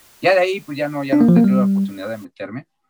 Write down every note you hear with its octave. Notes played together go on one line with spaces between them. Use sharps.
D4
A#3
F3
A#3
G3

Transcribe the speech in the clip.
Ya de ahí, pues ya no, ya no la oportunidad de meterme.